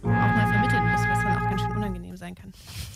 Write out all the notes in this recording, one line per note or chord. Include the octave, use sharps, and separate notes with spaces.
A1 A#2 F3 G#4